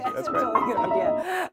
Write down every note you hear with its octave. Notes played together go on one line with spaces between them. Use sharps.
D#6
E6
D#6
E6
C6
B5
A#5
E5
D#5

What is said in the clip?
That's That's a totally good idea.